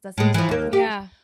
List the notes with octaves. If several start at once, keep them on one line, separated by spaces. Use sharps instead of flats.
A2 G#3
E3 F3
D#2 A#3
G4